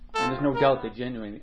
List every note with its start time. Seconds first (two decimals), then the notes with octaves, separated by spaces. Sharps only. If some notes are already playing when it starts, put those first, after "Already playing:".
0.14 A3 C4 F4 A4
0.54 G3 B3 E4 A#4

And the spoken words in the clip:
and there's no doubt they genuinely.